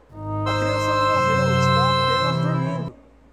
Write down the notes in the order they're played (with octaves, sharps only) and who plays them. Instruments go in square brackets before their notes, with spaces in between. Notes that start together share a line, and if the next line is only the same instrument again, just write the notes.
[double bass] G#1 D#4
[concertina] C5 C6 E6
[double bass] F#2 C3
C3 E3
[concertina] E4